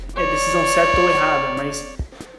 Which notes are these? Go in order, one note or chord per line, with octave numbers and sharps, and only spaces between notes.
C#5 D5